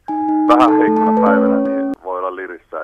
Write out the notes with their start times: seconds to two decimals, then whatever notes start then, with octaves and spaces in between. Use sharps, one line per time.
0.08 D#4 G#5
0.28 D#4
0.48 D#4
0.67 A4 A5
0.87 A3
0.96 A5
1.06 A3
1.17 B4
1.26 C#4 C#5
1.46 C#4
1.65 C#4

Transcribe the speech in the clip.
vähän heikkona päivänä, niin voi olla lirissä.